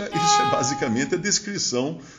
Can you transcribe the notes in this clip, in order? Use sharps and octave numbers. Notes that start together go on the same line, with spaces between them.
G#4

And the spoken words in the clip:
é, isso é basicamente a descrição